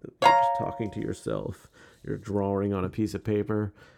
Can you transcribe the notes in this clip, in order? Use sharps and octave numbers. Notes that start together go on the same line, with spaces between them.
C#5 F5 A#5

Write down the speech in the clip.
you're just talking to yourself. You're drawing on a piece of paper.